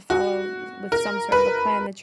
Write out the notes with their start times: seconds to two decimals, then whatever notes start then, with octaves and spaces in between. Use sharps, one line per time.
0.10 F#4
0.92 A#4
1.32 B4